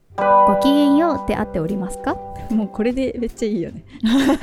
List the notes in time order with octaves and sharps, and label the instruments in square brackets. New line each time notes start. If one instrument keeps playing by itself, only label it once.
[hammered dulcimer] G3 B4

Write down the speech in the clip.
ごきげんようって合っておりますか？もうこれでめっちゃいいよね。